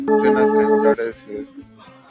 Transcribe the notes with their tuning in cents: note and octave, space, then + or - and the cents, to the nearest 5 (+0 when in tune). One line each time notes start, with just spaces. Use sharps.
A3 -40 D4 -25 A4 -40